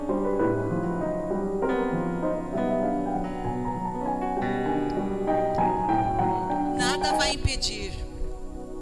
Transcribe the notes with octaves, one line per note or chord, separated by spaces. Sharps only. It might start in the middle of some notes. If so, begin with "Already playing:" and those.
Already playing: D4
G3 C5
B4
A2 B4
F3
D#4
G3
C4 A#4
F3
D#4 C5
D#5
G3 E5
E5
D4 F5
G5
F#3 F#5
B2 G#5
A#5
F#3
A5
D#4 G#5
G3 G5
D3 G#5
G3
D#4 G5
F#3 G#5
A2 G5
F#3 F#5
D4 G5
F#3
G5
D#4 G#5